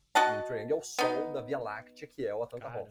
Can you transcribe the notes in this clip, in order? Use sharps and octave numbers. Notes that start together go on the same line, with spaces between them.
F#4 D#5 F#5 A5
B3 D#4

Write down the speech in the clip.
O Triangle é o sol da Via Láctea, que é o Atlanta Caramba.